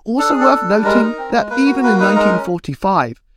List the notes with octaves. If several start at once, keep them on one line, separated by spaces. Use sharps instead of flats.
D4 A4
G#4
D4
A4
D4
G3
G#3 A#4
D#4
C4
G#3
A#3 B4
F#4
A#3 B4
D#4 B4
G#3 A#4
C#4